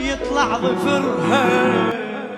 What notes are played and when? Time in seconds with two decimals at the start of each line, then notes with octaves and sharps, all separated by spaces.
0.21 B3
0.42 A2
0.62 F#3
0.82 A2
1.03 B3
1.24 A2
1.45 F#3
1.64 A2